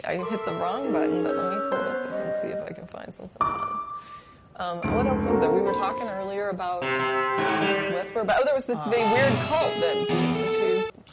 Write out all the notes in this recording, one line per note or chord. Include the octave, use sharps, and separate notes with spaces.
A4 A#4 E5 C6 D6
C#4 D#4 G#4 A#4
C#5 E6 G6
B3 C#4 C5 F#6 G6
G3 D#5
D6
F1 C#2 D7
A#3 C4 D4 F#4 A4 A#4
C5 B5
C3
C3
G#2
G3
G#4 A5
G2 B2
E5
G#4
E2 B3
A4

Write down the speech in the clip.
I hit the wrong button, but let me pull this up and see if I can find something fun. Um, what else was there? We were talking earlier about Westboro. But, oh, there was the, the weird cult that beat the two